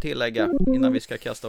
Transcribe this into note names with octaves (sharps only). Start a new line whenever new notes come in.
E4
F4
C#4
F#3
C4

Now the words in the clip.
tillägga innan vi ska kasta